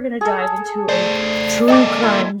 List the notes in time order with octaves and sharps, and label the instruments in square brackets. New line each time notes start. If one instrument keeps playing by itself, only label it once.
[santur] G#4 A4
[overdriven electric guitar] A3 C5 [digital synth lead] D5
[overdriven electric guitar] A#3 A4 [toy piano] D#5 G5 D6
[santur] E4 C6